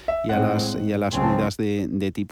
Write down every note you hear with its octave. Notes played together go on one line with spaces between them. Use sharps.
E5
A2 G#3 C4 F#5
C#2 C#3 F#3 C4 G#5
A5